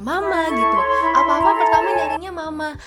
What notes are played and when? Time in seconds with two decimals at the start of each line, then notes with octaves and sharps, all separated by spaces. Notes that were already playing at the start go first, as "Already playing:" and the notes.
0.20 E4
0.47 A4 C#6
0.73 C#5 C6
0.87 C6
1.01 E4 B5
1.14 C6
1.27 E4 B5
1.41 A#5
1.55 A4 A#5
1.68 A#5
1.79 C#5 A5
1.90 G#5
2.00 A5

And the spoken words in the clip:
Mama gitu. Apa-apa pertama nyarinya mama.